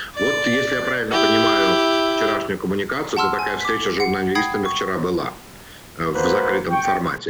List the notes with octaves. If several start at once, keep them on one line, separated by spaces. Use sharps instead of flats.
D5
E4 G4
F#5 A5 C6 E6 F6
G#5
D6 B6
F#5 C7 C#7
F#5 G5 B5 D#6 G#6 C7
C#6
A#3 F#4 B4 C5
G5 C#6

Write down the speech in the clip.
Вот если я правильно понимаю вчерашнюю коммуникацию, то такая встреча с журналистами вчера была э, в закрытом формате.